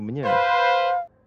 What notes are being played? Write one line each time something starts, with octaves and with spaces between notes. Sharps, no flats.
B4 C5 F5